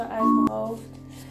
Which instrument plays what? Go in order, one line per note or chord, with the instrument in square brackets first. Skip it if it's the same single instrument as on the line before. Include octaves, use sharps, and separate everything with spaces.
[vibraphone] A#3 D4 F4 C#6